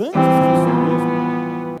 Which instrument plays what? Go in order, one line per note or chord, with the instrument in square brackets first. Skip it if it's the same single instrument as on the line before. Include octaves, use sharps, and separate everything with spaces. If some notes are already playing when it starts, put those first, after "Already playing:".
[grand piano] E3 G3 [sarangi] C4
[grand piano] E3
F3
[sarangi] B3